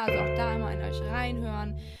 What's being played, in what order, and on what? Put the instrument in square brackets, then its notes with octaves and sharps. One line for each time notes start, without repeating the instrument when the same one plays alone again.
[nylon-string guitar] D2 [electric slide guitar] A4 C5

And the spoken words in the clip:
Also auch da immer in euch reinhören